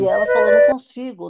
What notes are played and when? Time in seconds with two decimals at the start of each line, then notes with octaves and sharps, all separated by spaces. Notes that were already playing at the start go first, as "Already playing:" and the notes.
0.08 D#5
0.27 B4
0.45 D5